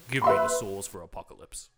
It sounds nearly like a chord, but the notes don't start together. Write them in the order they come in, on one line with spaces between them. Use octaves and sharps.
B5 C6 E5 B4